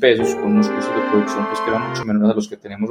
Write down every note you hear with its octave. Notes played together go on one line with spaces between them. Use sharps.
A#3 G4 G#4
C4 D4 C5
A3 C6
C3 F4 A#4 F#6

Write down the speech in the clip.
pesos con unos costos de producción pues que eran mucho menores a los que tenemos